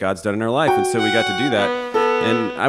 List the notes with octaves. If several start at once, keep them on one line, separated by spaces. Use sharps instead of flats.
F#4 G5
F#5
B3
B3 A4